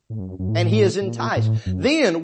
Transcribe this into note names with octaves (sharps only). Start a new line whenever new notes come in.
A2
F#2
F#2
A2
A2
A#2
A2
F#2